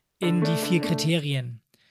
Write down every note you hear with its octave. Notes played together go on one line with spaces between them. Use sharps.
D3
A3 D4
D3
A3 D4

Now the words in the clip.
in die vier Kriterien.